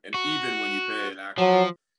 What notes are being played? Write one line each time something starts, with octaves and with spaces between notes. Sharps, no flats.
F#4
F3 F#3